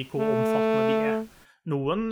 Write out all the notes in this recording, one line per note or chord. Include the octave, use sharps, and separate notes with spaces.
A3